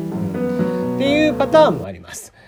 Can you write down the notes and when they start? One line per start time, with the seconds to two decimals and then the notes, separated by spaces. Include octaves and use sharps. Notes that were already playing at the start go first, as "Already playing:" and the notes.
Already playing: E3 G3
0.12 F#2
0.34 B3
0.59 F#3
0.82 B2
1.06 C#2
1.30 A3
1.52 E3